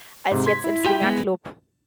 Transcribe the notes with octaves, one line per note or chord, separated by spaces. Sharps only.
G#2 C3
C6 G#6 B6
E4
F4 G4 G5
G#3 A#3 B3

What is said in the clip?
als jetzt im Swingerclub.